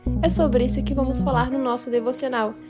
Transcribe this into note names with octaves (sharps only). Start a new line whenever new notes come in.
B1 B2 B3
G#3
F#3
G#3
B3
F#3
D#3